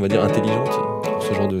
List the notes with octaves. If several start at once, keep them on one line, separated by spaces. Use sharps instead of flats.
D3 F#3
E3 G#3
F#3 A3
G#3 B3
F#3 A3
F#3 A3
G#3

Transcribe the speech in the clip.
va dire intelligentes pour ce genre de